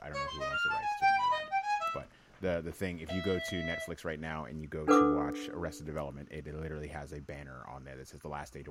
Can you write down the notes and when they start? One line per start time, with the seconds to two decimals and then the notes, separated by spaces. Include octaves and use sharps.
0.13 C#5
0.26 C6
0.39 D#5
0.52 F6
0.69 A5
0.81 G#5
1.00 G5
1.18 B5
1.31 D#5
1.50 G5
1.62 G#5
1.80 E5
3.09 E5
4.88 D4 A4 B4 C5 F#5 D6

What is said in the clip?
I don't know who owns the rights to any of that. But the the thing, if you go to Netflix right now and you go to watch Arrested Development, it literally has a banner on there that says the last day to